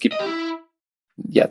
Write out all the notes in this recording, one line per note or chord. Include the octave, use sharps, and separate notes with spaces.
D#5
G4
E4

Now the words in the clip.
gibt ja